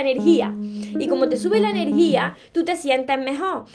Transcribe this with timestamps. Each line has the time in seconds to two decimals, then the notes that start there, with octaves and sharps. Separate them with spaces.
0.18 G#3
0.95 D#4
1.08 F4
1.21 D#4
1.34 G#3
1.53 G#3
1.73 G#3
1.92 G#3
2.11 F3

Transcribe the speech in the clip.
energía. Y como te sube la energía, tú te sientes mejor.